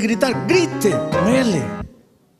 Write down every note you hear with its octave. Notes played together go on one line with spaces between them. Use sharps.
F#3
C3
C3
C#4
D#3 D#5
F2 C5
C#5
F2
G#3